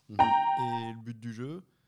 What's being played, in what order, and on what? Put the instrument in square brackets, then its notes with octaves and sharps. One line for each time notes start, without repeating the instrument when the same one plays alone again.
[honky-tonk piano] G5 A#5